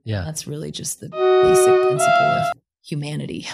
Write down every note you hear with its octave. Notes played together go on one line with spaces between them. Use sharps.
F#4 D#5
E5 F5